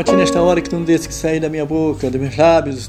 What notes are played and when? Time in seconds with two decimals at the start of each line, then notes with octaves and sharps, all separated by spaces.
0.06 A#3 C#4 C#5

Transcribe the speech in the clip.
a ti nesta hora que tu não deixes que sair da minha boca, dos meus lábios,